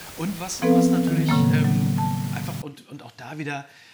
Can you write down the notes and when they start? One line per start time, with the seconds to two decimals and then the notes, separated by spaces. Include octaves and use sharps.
0.62 F3 B3 C4 A4 B4 F5
1.07 D#3
1.29 A2 C#3 F#3 A#3
1.64 F#3
1.98 A5